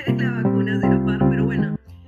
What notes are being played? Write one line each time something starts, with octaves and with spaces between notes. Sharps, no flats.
C3 G3 A#3 F4
A#2 G3 C4 G4
C2 C3 G3 C4 F4
C#2 C#3 G3 C4 F4
D#3 G#3